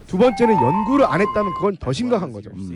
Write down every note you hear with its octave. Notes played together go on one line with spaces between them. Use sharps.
G5
A5
A#5
C6
C6
C6
C6
C6